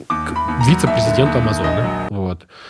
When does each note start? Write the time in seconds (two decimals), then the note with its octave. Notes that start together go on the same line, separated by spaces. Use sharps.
0.10 D#2 D6
0.29 D#2
0.36 B5
0.48 D#2
0.61 A#5
0.68 F#3
0.87 D#2 E5
1.06 D3
1.26 D#2
1.44 D#2
1.64 A#1 D#5
1.84 F#3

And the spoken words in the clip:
к вице-президенту Амазона, вот,